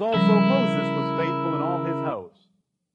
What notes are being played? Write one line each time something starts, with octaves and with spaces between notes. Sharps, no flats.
C#3 F3 G3 E4 A#4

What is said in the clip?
also Moses was faithful in all his house.